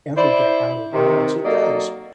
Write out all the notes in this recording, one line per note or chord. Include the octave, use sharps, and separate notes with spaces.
E4 C5 D5
C3 D#3
F#3 A#3 D#4 A4 D5 D#5